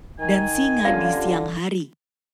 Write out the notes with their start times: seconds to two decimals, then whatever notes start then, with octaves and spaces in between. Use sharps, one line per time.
0.20 D#3 G#5
0.85 D3 G3 C#4 F4 F5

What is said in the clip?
dan singa di siang hari.